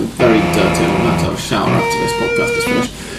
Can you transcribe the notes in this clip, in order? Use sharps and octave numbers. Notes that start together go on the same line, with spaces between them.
E2 F4
B1 F#3
A#4
B3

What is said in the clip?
very dirty, and I'm going to have to have a shower after this podcast is finished.